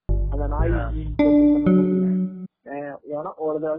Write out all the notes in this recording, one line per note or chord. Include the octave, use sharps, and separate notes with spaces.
G1
A1
D4
F#3